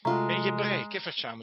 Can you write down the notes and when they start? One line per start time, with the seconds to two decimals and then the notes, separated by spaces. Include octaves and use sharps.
0.05 C3 G#3 A3 F4 F#4 A#5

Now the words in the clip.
E gli ebrei, che facciamo?